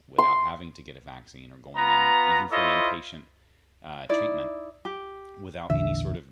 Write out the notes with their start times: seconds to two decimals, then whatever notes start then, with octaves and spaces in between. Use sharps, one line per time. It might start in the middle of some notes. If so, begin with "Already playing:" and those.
0.18 C6
1.76 B3 F4 B4 A#5
2.51 E4 F4 A4 C5 C#5 D#5
4.09 D#4 E4 D5
4.85 G4
5.70 A#1 E2 D3 E5